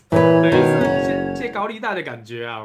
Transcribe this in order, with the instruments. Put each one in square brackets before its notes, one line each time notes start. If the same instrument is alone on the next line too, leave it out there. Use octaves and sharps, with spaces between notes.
[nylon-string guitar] A#2 B4 [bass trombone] E3 [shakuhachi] C#5
[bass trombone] B2 [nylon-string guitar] D#3
[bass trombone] F#1 [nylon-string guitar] C#4 F#4